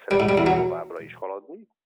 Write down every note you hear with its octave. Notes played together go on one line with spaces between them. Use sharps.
G3
G#2
G3
E2
F#3